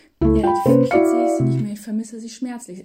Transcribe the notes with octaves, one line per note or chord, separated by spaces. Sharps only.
C#2 A3 E4
F4 G5 B5
C3 A#3 C#4 B4 C5
E4 F#4 D5 F5 C#7
C3